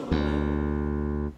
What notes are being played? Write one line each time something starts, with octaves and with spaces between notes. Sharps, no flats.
D2